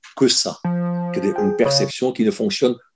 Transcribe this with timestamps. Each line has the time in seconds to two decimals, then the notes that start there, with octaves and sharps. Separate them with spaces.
0.64 F3
1.36 G#4 G5
1.65 C#3 C#5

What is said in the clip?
que ça une perception qui ne fonctionne